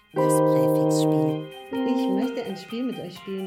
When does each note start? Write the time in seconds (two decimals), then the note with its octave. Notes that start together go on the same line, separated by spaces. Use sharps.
0.16 D#3 G4 C5 B5
1.73 C4 A#4